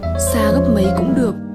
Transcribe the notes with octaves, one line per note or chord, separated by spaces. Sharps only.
E2 E5
C#5
C5
C#4 C#5
F3
F5
G3 E4 E5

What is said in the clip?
xa gấp mấy cũng được,